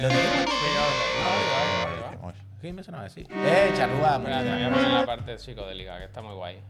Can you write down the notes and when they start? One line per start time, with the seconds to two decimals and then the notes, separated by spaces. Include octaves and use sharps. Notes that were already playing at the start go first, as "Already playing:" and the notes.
0.10 B3 C#4 F4 C5 D5
0.47 A#4 C5 D5 C#6
3.33 G3 D#4 F#4
4.26 B3
4.70 C4 C#4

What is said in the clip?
Lo dijimos ayer, Pre-order. No, que va, que no va, que va. dijimos. ¿Qué me sonaba así? Eh, charrúa, Espérate, voy a poner la parte psicodélica, que está muy guay.